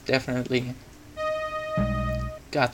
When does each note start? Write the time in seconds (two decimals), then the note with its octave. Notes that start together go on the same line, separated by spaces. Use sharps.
1.16 D#5
1.77 B1 G3 G#3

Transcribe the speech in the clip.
definitely got